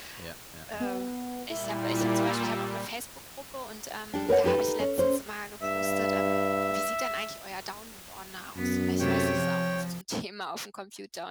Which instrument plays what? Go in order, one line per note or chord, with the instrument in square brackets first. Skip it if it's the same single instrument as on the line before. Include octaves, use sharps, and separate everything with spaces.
[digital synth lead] B3
[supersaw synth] A#2 G3 [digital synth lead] E4
[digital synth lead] E6
[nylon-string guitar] G3 D4
A#4 B4 C#5 F#5
D#4 G4 A4 B4
C#4
C#4 C5
[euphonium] G2 [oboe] E5
[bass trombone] F#2 [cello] B3
[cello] C3 A3 [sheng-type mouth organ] C#5 G5
[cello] F3